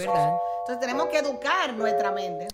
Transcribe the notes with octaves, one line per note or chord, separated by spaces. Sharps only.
B4 D5 F5 A5 C#6
F#4 B4 D5 G#5
G#4 C#5 F5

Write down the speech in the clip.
Es verdad. Entonces tenemos que educar nuestra mente.